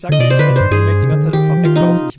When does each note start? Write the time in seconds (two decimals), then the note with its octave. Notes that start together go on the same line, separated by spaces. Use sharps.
0.09 D3 D#5
0.19 B2 D5
0.29 C3 C5
0.39 D3 B4
0.50 C3
0.56 G2 C5
0.71 G2 G#4
1.03 C3
1.12 D3
1.23 D#3
1.33 D#3 G4
1.57 F3
1.65 D#3 F4
1.76 F3 D#4